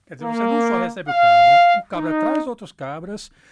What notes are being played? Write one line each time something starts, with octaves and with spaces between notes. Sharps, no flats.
A#3
F5
D#4